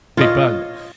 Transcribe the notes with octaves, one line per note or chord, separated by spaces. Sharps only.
F4 C#5 D#5